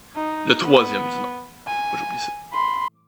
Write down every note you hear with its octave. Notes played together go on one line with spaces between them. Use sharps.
D#4
B3
G#5
B5 C6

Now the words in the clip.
Le troisième du nom. Faut pas j'oublie ça.